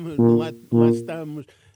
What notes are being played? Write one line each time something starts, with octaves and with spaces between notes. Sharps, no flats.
A#2
A#2